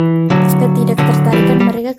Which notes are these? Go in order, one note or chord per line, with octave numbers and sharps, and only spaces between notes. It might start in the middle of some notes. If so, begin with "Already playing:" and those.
Already playing: E3
D3 F#3
D3 F#3
E3 G3
G3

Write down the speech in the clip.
Ketidaktertarikan mereka